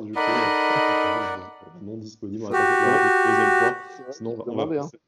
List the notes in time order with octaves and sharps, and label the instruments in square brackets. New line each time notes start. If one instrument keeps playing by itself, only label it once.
[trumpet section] D#4 A4 [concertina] A#4 D5 F#5 [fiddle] D#5 [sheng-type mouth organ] B5
[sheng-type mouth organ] F#4 G4